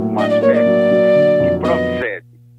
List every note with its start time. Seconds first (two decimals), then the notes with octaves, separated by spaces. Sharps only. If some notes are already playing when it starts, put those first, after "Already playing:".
Already playing: A2 F#3 A#3
0.18 D4 D#5
0.29 D5
0.42 A#3 C#5
0.53 D#5
0.56 D5
0.66 F#3
0.91 F#3
1.15 D3
1.40 F2
1.64 B3 D#5